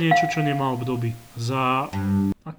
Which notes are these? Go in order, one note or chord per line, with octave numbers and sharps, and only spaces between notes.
F5
G2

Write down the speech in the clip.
niečo, čo nemá obdoby. Za, ak